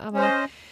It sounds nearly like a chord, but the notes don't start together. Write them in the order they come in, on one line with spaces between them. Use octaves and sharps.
C#4 C5 D#5